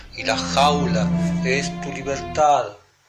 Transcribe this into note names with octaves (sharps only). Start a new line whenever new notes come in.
E2 D3 F3 C4
D4
E4
F4
E2 B2 F4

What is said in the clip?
y la jaula es tu libertad.